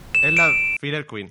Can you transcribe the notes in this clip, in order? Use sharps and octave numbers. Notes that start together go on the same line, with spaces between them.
E7
D7